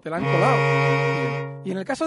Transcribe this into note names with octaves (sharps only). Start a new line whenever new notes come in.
C#3 A#4